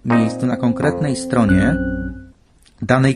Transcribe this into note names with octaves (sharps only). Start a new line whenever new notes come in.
A#2 C4 D#4
F2
A#1 F#2 C#4 F#6